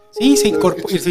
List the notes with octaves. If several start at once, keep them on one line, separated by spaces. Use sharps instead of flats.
G#4